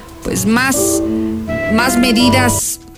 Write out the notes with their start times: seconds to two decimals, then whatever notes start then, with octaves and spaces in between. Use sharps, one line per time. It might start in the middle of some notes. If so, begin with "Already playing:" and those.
0.27 A#2 C#3 F#3
0.74 A2 G4 D5
1.05 A3
1.47 D1 E2 A2 E5
1.78 E2 G3 F4
2.19 G1 D5 E5 B5